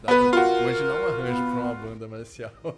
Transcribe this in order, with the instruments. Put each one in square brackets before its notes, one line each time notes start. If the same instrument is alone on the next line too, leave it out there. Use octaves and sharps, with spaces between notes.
[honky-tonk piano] B3 B4
[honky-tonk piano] F4 F#4 [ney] A#4
[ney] B3